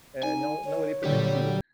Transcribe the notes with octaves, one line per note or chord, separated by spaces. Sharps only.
D#4 G#5
C#5
A#2 D3 F#3 G4 D5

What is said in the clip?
é, não, não iria permitir.